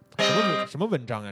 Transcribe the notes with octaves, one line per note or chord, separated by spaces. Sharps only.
G3 C4 D#5